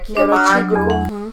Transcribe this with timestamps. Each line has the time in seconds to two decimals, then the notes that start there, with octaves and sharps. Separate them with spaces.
0.17 D4
0.36 F6
0.50 F#3
0.76 E2
0.90 F#5